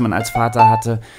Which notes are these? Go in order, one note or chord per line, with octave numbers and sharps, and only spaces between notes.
F5
F#5
A5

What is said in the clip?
man als Vater hatte.